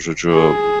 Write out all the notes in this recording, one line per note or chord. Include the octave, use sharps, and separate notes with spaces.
G#4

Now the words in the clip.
žodžiu,